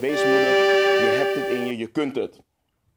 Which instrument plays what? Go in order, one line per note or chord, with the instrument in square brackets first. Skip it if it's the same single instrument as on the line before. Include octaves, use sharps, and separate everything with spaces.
[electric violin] G4 D5